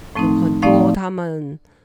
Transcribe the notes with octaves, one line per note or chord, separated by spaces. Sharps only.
A2 F3 A3 C4 D#4
A2 F3 A3 C4 D#4 D5 F5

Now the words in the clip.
有很多他们